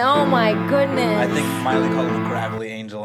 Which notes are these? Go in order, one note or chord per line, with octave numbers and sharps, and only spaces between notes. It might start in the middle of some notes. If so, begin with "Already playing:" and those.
Already playing: A2
F3 A3 E4
A2
F3 A3 E4
A2
F3 A3 E4
A2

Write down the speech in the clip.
Oh my goodness. I think Miley called him a gravelly angel.